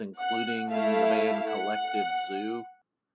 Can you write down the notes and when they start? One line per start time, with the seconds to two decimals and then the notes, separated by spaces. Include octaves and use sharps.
0.18 F#5 F#6
0.70 A3 E4 E5 F5
1.50 F#5